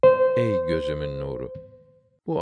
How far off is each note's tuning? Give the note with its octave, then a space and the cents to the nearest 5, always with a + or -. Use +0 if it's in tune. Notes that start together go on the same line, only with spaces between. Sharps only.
C5 -20